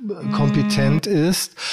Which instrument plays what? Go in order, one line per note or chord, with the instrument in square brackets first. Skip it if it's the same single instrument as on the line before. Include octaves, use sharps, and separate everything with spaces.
[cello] G#3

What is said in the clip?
kompetent ist